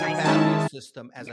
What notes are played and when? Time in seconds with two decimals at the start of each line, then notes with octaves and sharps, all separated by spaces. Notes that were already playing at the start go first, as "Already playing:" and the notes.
Already playing: D#3 F#3 D#4 G#5
0.24 D#3 G#3 C#4 E4 A5